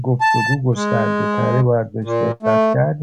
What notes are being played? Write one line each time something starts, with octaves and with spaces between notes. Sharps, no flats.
A5
G#3
A#2
A3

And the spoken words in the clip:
گفتگو گسترده تره باید بهش دقت کرد